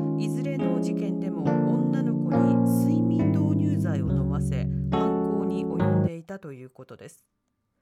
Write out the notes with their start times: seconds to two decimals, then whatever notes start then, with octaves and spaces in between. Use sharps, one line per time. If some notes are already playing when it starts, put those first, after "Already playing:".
Already playing: D#3 G#3 C#4 F4
0.59 F3 G#3 C#4 E4 G#4
1.45 D3 F3 A#3 D4
2.32 A#2 F3 A#3 C#4
3.19 G#2 D#3 G3 C4 E4
4.06 D2 C#3 F#3
4.92 F3 G#3 C#4 F#4 A4
5.79 G#2 D#3 F#3